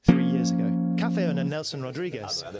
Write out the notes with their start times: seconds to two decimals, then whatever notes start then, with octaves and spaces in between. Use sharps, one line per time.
0.08 F3 A#3 C#4